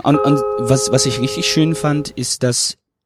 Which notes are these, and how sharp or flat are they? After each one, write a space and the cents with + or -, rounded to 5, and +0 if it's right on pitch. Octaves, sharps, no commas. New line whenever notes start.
G#4 +0 C5 +0 D#6 +40